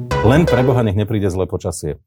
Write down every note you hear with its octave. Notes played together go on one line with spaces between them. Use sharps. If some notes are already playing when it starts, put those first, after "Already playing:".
Already playing: B2
C#2 B4
C#2
B4
C3